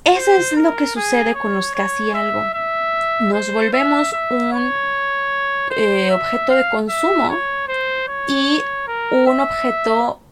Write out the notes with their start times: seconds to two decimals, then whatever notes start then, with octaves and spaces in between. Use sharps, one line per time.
0.16 C5
0.56 A#4
0.96 G#4
1.35 C#5
1.75 C#5
2.14 E5
2.54 E5
3.33 C5
3.73 E5
4.12 E5
4.52 C#5
5.71 C5
6.10 E5
6.50 F5
6.89 E5
7.29 C#5
7.68 C5
8.08 C#5
8.87 A#4
9.27 E5